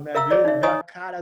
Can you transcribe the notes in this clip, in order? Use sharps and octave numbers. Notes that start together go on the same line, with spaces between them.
A#4 E5 F5 A#5 E6
G#4 C#5 D5
D#4 E5
C#5 D#5 G#5 A#5 C#6 D#6